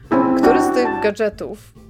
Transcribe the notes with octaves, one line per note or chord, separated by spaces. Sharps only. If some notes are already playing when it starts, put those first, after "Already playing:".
C4 C#4 E4 G#4
D4 E4 F#4 G5
A5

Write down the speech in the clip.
który z tych gadżetów,